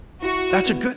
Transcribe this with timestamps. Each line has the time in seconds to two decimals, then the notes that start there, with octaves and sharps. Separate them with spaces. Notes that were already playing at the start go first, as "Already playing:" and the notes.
0.22 E4 F#4
0.66 B3